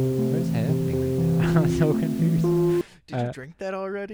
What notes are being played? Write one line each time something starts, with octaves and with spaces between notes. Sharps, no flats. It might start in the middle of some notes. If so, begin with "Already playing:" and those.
Already playing: C3
A3
E3
C3
C3
E3
F4
C4
A3
E3
F4